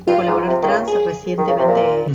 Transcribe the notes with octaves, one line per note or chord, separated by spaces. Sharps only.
G2 F4
G#2
C3
D#3
C#3
G#4
D#3
C#3
C3
A#2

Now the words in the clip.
cupo laboral trans recientemente